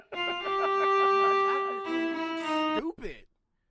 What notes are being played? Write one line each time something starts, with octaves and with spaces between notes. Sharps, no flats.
F4
G4
E4
E4
D#4